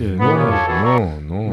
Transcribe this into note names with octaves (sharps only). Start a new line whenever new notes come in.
B3
D#2 G#2 C#3 C#4 D6 D#6
C#4 F4 G4 A4 C#5
B2 D#3 E3 F#4 G#4 A4
D5 A#5 C#6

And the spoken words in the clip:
Euh, non, non, non, non.